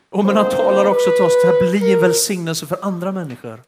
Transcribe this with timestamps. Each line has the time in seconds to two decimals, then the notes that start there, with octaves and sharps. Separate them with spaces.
0.25 D3 A#3 C4 D#4 C5
0.90 B4
1.81 A#4